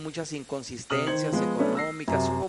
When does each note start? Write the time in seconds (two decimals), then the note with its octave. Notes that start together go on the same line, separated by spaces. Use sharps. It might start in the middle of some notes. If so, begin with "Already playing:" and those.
0.90 C3 D#6 F6 F#7
1.07 D#3 C5 G#6 C#7 F#7
1.32 F3 G#3 B3
1.59 F#3 A3 B3 C#4 D4 F#4
1.75 E6 A#6 C7
2.08 F#2 C3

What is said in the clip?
muchas inconsistencias económicas, hubo